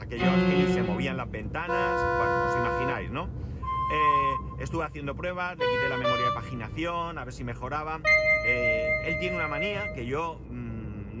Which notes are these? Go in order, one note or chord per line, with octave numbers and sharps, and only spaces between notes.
F3 F#3 F#4
F4 B4
C6
B4
D5
D#5 C7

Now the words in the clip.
aquello es que ni se movían las ventanas, bueno, os imagináis, ¿no? Eh, estuve haciendo pruebas, le quité la memoria de paginación, a ver si mejoraba. Eh, él tiene una manía que yo mm,